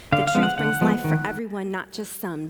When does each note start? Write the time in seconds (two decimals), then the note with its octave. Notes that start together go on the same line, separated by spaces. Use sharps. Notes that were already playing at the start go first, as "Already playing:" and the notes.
0.12 D3 F5
0.27 F5
0.35 F3 G#3 B3
0.43 F#5
0.58 D3 F#5
0.81 F3 G#3 B3
1.04 D#3